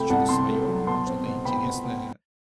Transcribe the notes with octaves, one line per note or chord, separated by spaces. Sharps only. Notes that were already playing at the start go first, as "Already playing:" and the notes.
Already playing: C3 A3 G5 B5
C2 F#5 A5
C3 A5 C6
A3
F#3
B2 A5 C6
C4
B2
B2 G5 B5
B2
B2